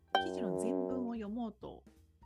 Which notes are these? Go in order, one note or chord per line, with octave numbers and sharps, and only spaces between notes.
F#2 G5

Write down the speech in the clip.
記事の全文を読もうと